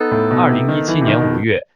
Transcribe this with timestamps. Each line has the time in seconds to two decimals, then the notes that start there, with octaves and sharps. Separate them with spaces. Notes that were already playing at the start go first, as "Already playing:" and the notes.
Already playing: B3 D#4 A4
0.11 A2
0.31 B2
0.49 C3
0.69 D#3
0.88 E3
1.01 C3
1.07 D#3
1.21 B2